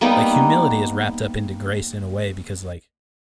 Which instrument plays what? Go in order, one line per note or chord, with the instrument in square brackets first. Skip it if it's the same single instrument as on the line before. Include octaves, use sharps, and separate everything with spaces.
[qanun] G3 A#3 B3 D#4